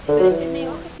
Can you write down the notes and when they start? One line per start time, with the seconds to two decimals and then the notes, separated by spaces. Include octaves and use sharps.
0.08 D3
0.20 F#3
0.31 E3